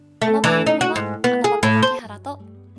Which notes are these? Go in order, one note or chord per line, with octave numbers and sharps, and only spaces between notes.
A3
E3
D#4
F#4
G#2
B3
G#4
A2
C5